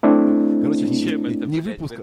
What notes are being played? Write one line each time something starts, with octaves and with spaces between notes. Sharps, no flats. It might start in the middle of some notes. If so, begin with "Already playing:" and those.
A3 C4 D4 E4